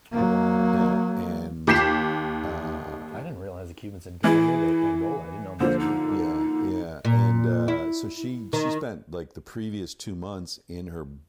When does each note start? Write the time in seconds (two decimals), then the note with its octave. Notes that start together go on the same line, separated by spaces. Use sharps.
0.11 F#3 A#3
1.67 D#2 D6 G6 B6 C7 E7
4.24 E3 E4 G#4
5.60 D3 F3 A#3 C5
5.79 D#4
7.05 A#2
7.68 E4
8.53 D#3